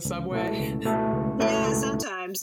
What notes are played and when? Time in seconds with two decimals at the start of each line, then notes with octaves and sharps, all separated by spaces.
0.05 C#2
0.32 B2 A3 E4 A4
0.59 C#2
0.85 B2 A3 E4 A4
1.12 C#2
1.39 B2 A3 E4 A4
1.65 C#2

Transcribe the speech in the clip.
subway? Yeah, sometimes.